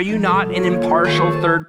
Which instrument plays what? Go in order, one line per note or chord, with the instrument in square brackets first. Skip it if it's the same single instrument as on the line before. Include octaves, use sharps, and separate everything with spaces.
[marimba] A#2 F3 G3 [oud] D#4
[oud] B2 A4
[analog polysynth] F4 C#5
[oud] D#2
[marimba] D#3 A#4 [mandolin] A3 G#4 C#6
[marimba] C5 [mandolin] A5